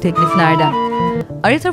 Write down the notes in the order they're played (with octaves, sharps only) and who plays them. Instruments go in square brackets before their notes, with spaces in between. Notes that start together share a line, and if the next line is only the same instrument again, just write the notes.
[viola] E4 [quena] D#6
[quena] D6
B5
A#5
[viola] A#3 [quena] B5
[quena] B5